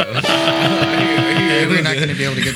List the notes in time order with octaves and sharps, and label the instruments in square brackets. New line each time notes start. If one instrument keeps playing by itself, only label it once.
[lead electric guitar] E4 D5